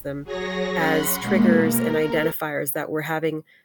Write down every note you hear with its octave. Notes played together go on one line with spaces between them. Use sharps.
F#3 G#4 C#5 A#6
C#4 F#5 B5 C6
B2 G#3 A#3
A#4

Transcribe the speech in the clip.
them as triggers and identifiers that we're having